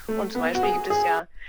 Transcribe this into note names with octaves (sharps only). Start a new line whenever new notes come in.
A3
B3
F#4
G#4
G#4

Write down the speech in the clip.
Und zum Beispiel gibt es ja